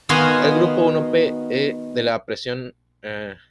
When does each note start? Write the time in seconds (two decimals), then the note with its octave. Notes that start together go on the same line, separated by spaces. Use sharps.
0.09 D#3 B3 F#4 F5 G#5 C6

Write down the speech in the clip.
El grupo 1P eh, de la presión eh,